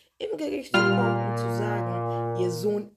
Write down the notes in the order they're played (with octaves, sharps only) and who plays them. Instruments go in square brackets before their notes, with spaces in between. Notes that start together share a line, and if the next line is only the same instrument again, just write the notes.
[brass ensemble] A#2 [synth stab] G3 F4 F6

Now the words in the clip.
im Gericht zu kommen, um zu sagen, ihr Sohn